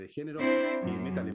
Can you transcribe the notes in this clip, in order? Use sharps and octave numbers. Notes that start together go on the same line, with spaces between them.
C4 D4 E4 C5
F#2